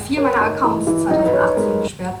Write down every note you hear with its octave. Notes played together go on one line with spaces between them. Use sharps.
A#4 C#5
D#4
E3
E3
D#4 D#5
B4
D#4 C#5
G#3 A#4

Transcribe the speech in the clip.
vier meiner Accounts 2018 gesperrt